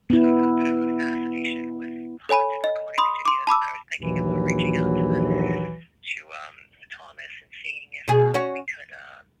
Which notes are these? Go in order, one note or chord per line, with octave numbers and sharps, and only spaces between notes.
B3 E4
A4 C#5 G#5 B5 D#7
D#5
B5 C6 D#6
C6 D6
A5 B5 D6 E6
A#1 D#2 E3 F#3
B2 G#4
C#4 F#4